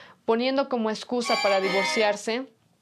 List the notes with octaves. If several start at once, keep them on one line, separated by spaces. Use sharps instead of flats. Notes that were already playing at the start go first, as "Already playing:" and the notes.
G#4 G5 C#6 D7
C4 D#4 D#5 A6 C7 C#7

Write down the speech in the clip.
poniendo como excusa para divorciarse